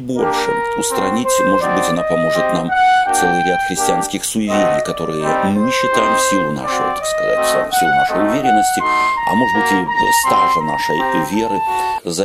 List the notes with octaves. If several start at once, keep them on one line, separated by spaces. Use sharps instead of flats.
A#3 D4 G4 A#4
C4 F#4
C5
C4 D#4 F#4 D5
D#5
C4 G4
F#5
A#3 D4 F#4 G5
A#3 D4 G4
A3 C4 F#4 D#5
D5
G3 C4 D#4
C5
C4 D#4 G4
C4 F#4 D5
D#5
A3 C4 F#4
F#5
A3 C4 D#4 F#4 D#5
F#5
A3 D#4 F#4 C6
A#5
A#3 F#4
A#5
G3 C4 F#4 C6
A#5
C4 G4
A5
F#4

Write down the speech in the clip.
больше. Устранить, может быть, она поможет нам целый ряд христианских суеверий, которые мы считаем в силу нашего, так сказать, в силу нашей уверенности, а может быть и стажа нашей веры за